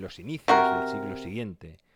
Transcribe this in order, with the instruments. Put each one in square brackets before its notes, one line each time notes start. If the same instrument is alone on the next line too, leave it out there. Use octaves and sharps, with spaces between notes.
[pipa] C3 F#4 A#4